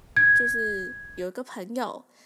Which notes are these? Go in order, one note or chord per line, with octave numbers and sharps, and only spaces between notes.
G#6